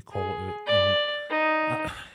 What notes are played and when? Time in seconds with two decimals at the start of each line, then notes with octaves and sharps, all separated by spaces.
0.13 G#4
0.67 D5
1.30 D#4